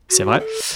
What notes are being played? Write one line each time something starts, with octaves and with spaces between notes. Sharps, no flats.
F#4
A4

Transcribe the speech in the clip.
C'est vrai.